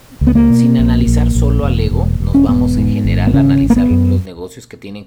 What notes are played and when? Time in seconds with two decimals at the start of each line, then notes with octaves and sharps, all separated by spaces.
0.21 C#2
0.27 B3
0.35 A#3
0.50 B2
0.79 A#1
1.07 A#1
1.35 A#1
1.63 E1
1.91 E1
2.20 E1
2.34 C#4
2.49 G#2 B3
2.77 G#2
3.05 G#1
3.27 B3
3.34 C#3 C#4
3.62 G#1
3.70 A#3
3.76 B3
3.91 F#2